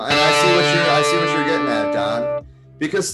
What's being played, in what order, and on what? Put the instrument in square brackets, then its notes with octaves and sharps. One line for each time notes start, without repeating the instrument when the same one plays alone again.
[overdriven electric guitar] D4 A4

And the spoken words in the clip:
and I see what you're I see what you're getting at, Don. Because